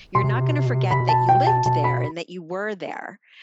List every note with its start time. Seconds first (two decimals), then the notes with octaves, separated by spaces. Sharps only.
0.15 B2 C6
0.24 C3
0.32 B2
0.41 C3
0.49 B2
0.57 C3
0.66 B2
0.75 C3
0.83 B2
0.91 C3 B5
1.00 B2
1.09 A5
1.29 G5
1.47 A5
1.65 B2 A5
1.84 B5